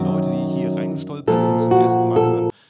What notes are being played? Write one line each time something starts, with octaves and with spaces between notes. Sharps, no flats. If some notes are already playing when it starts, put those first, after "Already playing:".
Already playing: F#2 D#3 F#3
A#2 F3 A4
F#4
A4